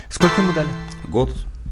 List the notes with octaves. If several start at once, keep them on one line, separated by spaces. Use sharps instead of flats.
E3 A4 G5 A5 C6 B6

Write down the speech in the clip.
Сколько ему дали? Год.